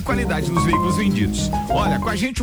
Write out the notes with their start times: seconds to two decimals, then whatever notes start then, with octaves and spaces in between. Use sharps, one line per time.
0.09 C#3 G3
0.24 C2
0.41 C3 F3
0.57 G#1 C#6
0.73 G#2 F3 C6
0.90 G1
1.05 G2 G3
1.21 G#1
1.37 G2 D#3
1.53 C#2 G#5
1.69 C3 D#3 F5
1.85 G1 G#5
2.02 F3 C6